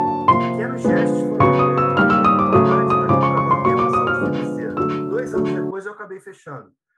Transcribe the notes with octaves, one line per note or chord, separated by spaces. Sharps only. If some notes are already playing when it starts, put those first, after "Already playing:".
Already playing: D3 F#3 A#3 A5
C3 F3 A#3 C6
D3 F3 G#3 B3
C#3 F#3 B3 C#6
D#6
E6
D#3 G3 A#3 F6
E6
D#6
D6
C#3 F#3 A3 D#6
D6
D#6
C#3 F3 G#3 D6
C#6
C#6
C6
B2 F#3 A#3 C#6
D6
D#6
F6
D3 F3 G#3 B3
D3 F#3 A3 E6
D3 F#3 A3